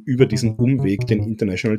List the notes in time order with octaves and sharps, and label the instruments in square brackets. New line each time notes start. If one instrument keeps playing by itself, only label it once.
[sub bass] C#3
C3
A2
B2
C#3
B2
A#2
G#2